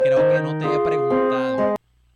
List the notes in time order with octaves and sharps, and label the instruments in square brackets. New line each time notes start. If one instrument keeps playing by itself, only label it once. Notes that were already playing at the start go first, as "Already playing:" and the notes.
Already playing: [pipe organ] C5
[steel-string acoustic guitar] D#3
[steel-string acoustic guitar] F4 [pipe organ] G#4
[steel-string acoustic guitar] C4
G#3